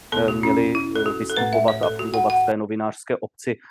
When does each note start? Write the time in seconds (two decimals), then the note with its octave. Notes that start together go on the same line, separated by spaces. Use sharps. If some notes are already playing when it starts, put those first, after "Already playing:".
0.12 E2 B2 B3 A4
0.28 F#4
0.43 C#4
0.75 E4
0.96 A4
1.06 F#4
1.30 A4
1.37 A2 A3 B4
1.53 E5
1.68 C#5
1.83 A4
1.99 F#4
2.14 F#5
2.30 F#5